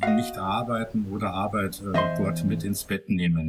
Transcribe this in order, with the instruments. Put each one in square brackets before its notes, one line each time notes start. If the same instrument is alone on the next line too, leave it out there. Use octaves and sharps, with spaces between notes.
[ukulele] F#4 D#5 [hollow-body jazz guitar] F5
[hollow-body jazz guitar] E2 C6 [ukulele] C5 D#5 E5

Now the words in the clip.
nicht arbeiten oder Arbeit äh, dort mit ins Bett nehmen.